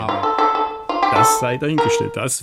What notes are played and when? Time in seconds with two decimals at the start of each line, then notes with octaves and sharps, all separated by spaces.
0.09 F4
0.23 A4
0.38 A4
0.55 A4
0.89 F4
1.03 G4
1.16 A4
1.78 A#4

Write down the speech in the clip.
Haben. Das sei dahingestellt. Das